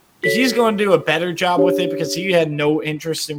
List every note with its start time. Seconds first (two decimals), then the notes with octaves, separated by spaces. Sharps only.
0.23 F#4 A4 C#5 B6
1.57 D4 G4 C#5